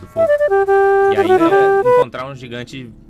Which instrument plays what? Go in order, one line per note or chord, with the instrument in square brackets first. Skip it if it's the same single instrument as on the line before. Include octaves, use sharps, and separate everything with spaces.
[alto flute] E5
D5
D5
G4
G4
G4
E4
F#4
E4
G4
B4